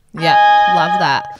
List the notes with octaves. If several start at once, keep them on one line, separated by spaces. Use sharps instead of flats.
D#5 G#5